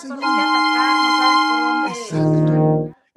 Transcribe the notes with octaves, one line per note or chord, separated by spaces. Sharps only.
D#4 G#5 C6 F6
A#1 D#3